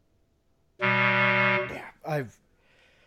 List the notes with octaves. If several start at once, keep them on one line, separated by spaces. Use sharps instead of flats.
B2 G3